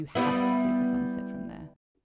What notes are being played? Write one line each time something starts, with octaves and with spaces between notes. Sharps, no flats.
G3 B3 E4